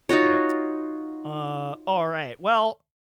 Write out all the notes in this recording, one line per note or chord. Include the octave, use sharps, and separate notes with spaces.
D#4 F4 F#4 C#5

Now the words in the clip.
Yeah. Uh. All right. Well.